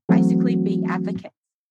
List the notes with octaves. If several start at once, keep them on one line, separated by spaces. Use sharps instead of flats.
E3 F#3 A3 C4 F#4